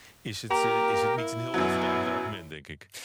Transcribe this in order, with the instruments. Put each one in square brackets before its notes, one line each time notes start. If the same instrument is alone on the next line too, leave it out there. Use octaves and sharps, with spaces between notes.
[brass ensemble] A#3 A#4 [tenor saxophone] G4 [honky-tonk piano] A#5
[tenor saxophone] E4
[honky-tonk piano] F#2 F#3 [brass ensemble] B2 B3